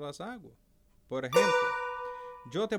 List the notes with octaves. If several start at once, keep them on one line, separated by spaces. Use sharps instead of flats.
B4 A#5 D6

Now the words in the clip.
las hago. Por ejemplo, yo te